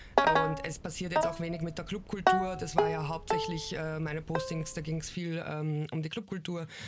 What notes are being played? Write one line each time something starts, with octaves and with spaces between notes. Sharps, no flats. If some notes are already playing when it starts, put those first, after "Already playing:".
C#4
D#4
C#4
D#4
E4
F#4
G#4
A4
C5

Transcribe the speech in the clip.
Und es passiert jetzt auch wenig mit der Clubkultur. Das war ja hauptsächlich äh, meine Postings, da ging es viel ähm, um die Clubkultur.